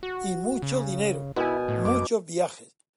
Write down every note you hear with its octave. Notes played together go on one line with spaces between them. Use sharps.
F#4
C#3
B2 E4 G#5
A2
F#2 D6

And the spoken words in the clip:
y mucho dinero, muchos viajes.